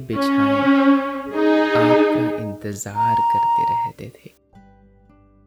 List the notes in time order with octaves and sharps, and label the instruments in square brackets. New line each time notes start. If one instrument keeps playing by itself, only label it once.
[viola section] C#4
D#4 G#4
[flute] A#5